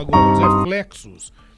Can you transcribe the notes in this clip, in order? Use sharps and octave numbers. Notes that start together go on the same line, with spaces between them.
G2 G3 C4 D#4 A#5 C#6
C6 D#6